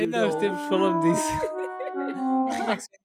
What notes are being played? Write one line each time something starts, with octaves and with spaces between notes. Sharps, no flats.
D4
E4
D#4
F#4
C#4
C4
A#3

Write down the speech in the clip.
Ainda nós temos falando disso. Como é que se